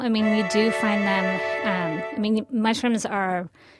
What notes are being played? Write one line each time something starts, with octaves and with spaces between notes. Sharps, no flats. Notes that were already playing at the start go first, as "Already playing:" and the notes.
F#4 A4 D5 E5